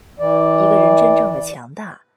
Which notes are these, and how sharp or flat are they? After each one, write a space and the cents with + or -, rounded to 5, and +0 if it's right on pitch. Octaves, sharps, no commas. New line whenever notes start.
E3 -30 D5 +0